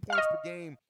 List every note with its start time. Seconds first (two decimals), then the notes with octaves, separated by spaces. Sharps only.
0.10 F5
0.13 F6
0.15 C#6
0.18 D#5